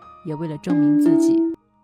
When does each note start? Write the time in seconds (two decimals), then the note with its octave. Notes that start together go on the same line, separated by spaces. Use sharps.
0.70 D4
1.06 E4